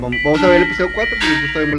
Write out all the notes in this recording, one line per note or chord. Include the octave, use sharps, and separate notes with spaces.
B6 D7 F#7
D4 F6
A#6 D7 F#7
F6
A#6 D7 F#7
D#4 G#6
B6 F7